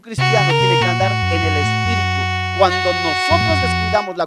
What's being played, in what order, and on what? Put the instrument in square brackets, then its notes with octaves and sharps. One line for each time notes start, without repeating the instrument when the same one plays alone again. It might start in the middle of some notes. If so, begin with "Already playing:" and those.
[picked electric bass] C3 [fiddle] F#4
[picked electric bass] C#3
[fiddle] A#4
[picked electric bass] C3
[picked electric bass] A#2 [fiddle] F#4
[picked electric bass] A2
F#2
F#2
A2
F#2
[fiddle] F#4
[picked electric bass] F#2
A2
F#2
F2